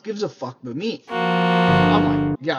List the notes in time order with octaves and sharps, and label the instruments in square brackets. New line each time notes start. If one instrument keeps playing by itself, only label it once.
[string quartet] F3 A#3 F#4
[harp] G1